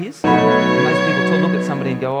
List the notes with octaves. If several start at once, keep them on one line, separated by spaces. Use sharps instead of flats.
B2 F#3 A3 D#4 B4 C#5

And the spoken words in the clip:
is. And most people look at somebody and go,